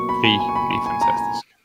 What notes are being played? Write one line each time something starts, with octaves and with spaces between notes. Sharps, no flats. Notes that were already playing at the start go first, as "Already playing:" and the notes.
Already playing: B2 F#3 A#3 C#6
B5
G#5
G#5
C#6
B5
C#6
G#5
A#5
G#5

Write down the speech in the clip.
rimelig fantastisk.